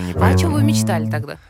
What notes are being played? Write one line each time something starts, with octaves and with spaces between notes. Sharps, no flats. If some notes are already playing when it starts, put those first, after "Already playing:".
F#2
A2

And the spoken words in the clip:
не А о чем поэтому. вы мечтали тогда?